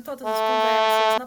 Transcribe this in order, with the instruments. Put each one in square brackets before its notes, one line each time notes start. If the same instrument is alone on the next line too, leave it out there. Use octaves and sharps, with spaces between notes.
[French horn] A3